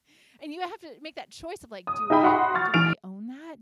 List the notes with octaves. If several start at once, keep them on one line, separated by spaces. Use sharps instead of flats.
D#6
D#4 G#4 E5 G5 B5
F#4 F#5 B5 C6
C#6 F6 A6
E3 F6 D7 F7